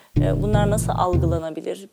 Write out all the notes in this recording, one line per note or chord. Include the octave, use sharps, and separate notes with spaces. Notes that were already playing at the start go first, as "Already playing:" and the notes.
D#1 A#2 D3 D4
G#1 A#2 C#3 E3
E2 C3 D#3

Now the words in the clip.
E, bunlar nasıl algılanabilir?